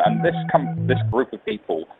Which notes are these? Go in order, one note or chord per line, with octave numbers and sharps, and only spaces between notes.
E3 F#5
E3
E3
A2
F#5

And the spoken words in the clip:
And this, com- this group of people